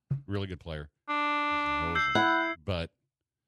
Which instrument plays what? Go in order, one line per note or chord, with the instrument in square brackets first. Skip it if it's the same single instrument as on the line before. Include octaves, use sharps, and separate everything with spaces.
[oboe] D4
[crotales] E6 G6 C7
[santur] E4 [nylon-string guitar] F#5